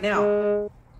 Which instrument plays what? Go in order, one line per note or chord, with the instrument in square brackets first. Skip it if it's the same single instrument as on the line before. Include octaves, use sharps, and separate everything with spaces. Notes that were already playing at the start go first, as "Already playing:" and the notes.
[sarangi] G#3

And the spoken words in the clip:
now,